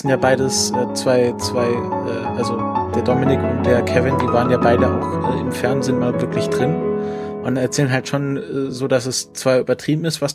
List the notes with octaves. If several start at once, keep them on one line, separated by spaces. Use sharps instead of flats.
F#3 G#5
G#2
G#2
G#2
C#4 A5
C#4
C#4
G#2
G#2 B5
F#3 C#6
F#3 B5
C#4 A5
C#4
G#2 G#5
C#4 C#6
C#4 C#6
F#2 A5
A3 G#5
E3 F#5
F#2 E5
A3 E5
F#2
C#5
F#2
E5
E3
E3 B5
A3 D#6
E3 E6
F#2 D#6
F#2 C#6
F#2
B5
E3
A5
F#2
B3 B4
G#3
C#5
B3
B4
E3
E3 C#5
G#3
E5
G#3
F#5
B3
G#3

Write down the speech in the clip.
sind ja beides äh, zwei, zwei, äh, also der Dominik und der Kevin, die waren ja beide auch äh, im Fernsehen mal wirklich drin und erzählen halt schon äh, so, dass es zwar übertrieben ist, was